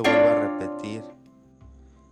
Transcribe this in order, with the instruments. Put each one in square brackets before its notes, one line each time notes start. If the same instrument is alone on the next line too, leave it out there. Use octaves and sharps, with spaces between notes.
[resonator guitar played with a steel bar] C4 D4 F4 C#5 D5